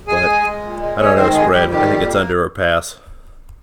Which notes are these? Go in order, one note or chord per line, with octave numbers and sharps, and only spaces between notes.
G#3 G#4 G#5
G#3
G#3
A#2
G#3
G#3 C#4 C#5
D#3 C4 C5
F2 G#3 G#4
F2 G3 G4
D#3 G3 G4
F2
A#3